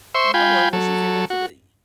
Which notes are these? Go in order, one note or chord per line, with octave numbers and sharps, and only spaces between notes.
C5 E5 C6 C#6
F4 G5 G#5 B5
F#3 A4
F#4